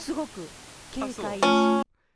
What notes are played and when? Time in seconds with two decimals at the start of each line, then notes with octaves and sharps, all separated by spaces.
1.43 A3 C#4 F4